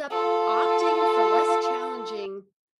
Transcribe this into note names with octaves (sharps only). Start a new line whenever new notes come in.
F4 A4